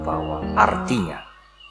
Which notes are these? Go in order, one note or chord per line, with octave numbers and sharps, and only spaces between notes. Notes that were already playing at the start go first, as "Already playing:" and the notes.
Already playing: D#2
D#3 A#3
D#2 G3
F#3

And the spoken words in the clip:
bawang. Artinya,